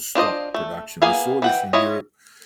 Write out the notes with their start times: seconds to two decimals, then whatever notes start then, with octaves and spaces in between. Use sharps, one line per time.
0.15 D4 F4 C5 D#5
0.54 A3
1.02 A#3 B3 G#4 F5 G#5
1.42 E3 F#5 G5
1.73 E4 F4 C#5 D#5